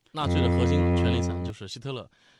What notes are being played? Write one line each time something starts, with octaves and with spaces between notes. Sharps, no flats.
F2